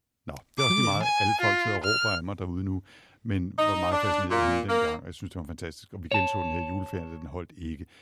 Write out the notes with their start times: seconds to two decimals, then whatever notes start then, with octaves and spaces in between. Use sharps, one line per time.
0.58 D6
1.03 G#5
1.41 F4
1.84 F6
3.59 D#4
3.92 D4
4.30 A#2
4.69 A#3
6.12 C#5 A5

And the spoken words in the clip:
Nå, det er også lige meget, alle folk sidder og råber af mig derude nu, men var meget fascineret af hende dengang, og jeg synes, det var fantastisk. Og vi genså den her juleferie, den holdt ikke.